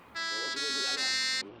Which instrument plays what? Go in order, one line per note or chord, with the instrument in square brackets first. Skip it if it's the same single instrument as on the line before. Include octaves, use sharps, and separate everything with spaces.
[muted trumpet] E4
C#4
C4